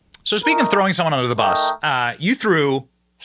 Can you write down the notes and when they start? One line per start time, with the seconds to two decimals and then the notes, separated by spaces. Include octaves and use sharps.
0.44 A3 D#4 A#4
1.37 A3 D#4 A#4 D#5 G5